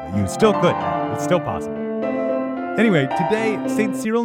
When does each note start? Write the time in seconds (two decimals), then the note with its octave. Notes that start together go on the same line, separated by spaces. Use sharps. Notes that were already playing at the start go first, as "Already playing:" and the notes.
Already playing: C4 E5 G5
0.13 F3
0.32 G5
0.40 G2 D5 F5
0.54 A5 C6
0.67 E3 G5 A#5
0.81 D5 F5
0.94 D3
1.21 D4
1.48 A3
1.76 A3
2.02 C4 E5
2.29 C4
2.57 F4
2.84 D4
3.11 E4 G5 A#5
3.37 C3
3.65 C4